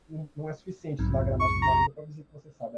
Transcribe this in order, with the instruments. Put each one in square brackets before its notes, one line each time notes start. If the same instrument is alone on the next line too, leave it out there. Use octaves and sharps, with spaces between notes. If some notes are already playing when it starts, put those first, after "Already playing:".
[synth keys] B1 F2 G#2
[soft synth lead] C#6
A#5